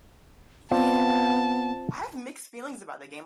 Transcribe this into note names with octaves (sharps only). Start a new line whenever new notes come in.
B3 C4 F4 D5 A5